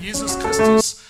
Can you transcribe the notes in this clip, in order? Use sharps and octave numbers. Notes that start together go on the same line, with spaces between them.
C#4
F#4
A4
A3